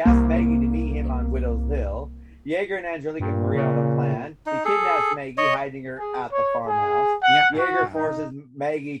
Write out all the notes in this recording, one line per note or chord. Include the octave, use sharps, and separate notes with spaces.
C2 A#3
G2 A#2
C#3
D#4
G#4 A4
C#5 D#5
G#4
C#5
G#4
F#5
F#4
D#4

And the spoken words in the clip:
asks dum, Maggie to meet him on Widow's Hill. Jaeger and Angelique agree on a plan. He kidnaps Maggie, hiding her at the farmhouse. Yeah. Jaeger forces Maggie